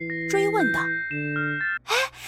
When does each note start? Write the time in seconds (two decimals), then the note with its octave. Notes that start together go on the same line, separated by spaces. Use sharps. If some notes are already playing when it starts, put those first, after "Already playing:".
Already playing: E3 C7
0.10 A#6
0.34 A#6
0.60 G6
0.85 G6
1.11 D3 E7
1.36 F6
1.61 A6